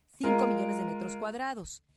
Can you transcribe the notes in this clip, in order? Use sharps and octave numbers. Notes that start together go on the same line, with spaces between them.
G#3 F4 A#4